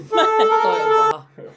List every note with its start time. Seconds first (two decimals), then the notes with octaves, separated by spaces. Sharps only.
0.12 A4
0.41 A4
0.51 A#4
0.71 A4
0.90 A4